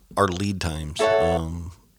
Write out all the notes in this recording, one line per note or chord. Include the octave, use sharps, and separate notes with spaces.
E4 A4 C#5 F#5